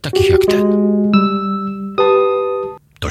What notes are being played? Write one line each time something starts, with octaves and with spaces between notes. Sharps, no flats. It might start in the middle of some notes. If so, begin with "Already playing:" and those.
F#4 G4
G#3
G3 E6
G4 B4 A5 D#6